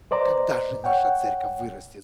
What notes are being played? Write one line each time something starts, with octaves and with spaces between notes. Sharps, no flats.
B4 C5 D5 D#5 A#5
C#5 F#5 G5